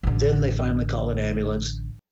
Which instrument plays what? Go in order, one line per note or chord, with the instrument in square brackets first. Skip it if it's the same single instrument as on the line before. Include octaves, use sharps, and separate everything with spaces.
[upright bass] A1 D3